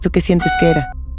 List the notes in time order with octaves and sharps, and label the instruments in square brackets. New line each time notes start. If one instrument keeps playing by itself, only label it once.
[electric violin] F#5